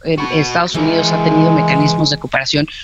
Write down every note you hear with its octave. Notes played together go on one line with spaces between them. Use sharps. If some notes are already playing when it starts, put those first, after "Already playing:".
F#4 B5
E3 G#3 A#4